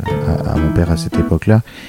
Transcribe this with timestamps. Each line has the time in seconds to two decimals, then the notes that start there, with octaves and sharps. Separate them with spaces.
0.06 D2 A4 A#5
0.56 E3 D#4 E4
0.86 E3
1.12 A3 B3 E4